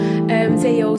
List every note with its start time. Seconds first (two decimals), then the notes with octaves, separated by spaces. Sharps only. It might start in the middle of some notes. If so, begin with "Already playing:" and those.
Already playing: E3 G3 A3
0.48 D3 F3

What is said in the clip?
Ähm, sie haben auch